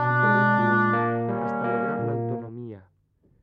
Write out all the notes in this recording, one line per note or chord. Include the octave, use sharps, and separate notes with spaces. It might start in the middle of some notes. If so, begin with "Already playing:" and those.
Already playing: B2 D4
G#3
A#2
A#3
G3 C#4
A#3
A#2